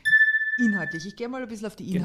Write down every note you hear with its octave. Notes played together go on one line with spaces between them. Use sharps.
A6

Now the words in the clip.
Inhaltlich, ich gehe mal ein bisschen auf die Genau.